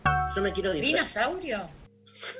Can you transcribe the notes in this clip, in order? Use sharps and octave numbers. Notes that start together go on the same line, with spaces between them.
D2 F#5 C#6 E6 G6